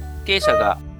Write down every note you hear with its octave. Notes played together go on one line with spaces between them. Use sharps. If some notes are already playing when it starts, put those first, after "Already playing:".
D#5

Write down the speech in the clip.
経営者が、